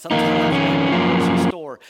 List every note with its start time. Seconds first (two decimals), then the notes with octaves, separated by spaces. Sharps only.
0.11 F2 D#3 A#3 D#4
0.52 C#4
0.92 F#2 F3 A#3